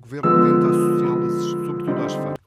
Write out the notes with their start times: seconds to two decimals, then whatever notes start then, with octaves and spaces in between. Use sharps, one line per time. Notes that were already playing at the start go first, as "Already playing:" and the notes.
0.23 D3 F3 G#3 B3 E6
0.64 D#6
1.05 B5
1.87 D3 G3 C4 D#4